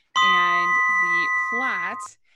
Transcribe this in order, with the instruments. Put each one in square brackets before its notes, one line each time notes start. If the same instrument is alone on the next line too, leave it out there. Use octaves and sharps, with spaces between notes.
[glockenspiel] C6 D#6 [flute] B6